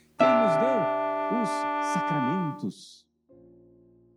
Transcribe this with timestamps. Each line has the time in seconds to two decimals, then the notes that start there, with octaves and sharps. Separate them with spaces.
0.21 D4 G4 E5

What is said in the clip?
Que Ele nos deu os sacramentos.